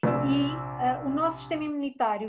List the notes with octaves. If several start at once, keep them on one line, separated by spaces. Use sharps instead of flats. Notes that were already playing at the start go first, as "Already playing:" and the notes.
A#1 C3 D5 E6